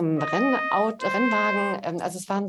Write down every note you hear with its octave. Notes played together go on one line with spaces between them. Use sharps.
D#5
C5